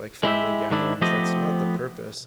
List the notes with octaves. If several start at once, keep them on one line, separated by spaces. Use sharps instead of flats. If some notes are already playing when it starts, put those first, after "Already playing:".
G#3 E4 G4 E5
G#2 D#3 D4 E4
F3 A3 B3 C4 G4 D#5